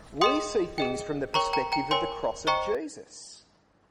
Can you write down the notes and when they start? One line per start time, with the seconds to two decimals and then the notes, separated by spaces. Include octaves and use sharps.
0.21 G#4 D#5 G5 C6 D#6
0.78 G#4 D#5 G5
1.34 A#4 C#5 G5 A#5 C#6
1.53 G5 A#5
1.72 G5 A#5
1.91 A#4 C#5 G5 G#5 C6
2.47 C5 D#5 G5 A#5 C#6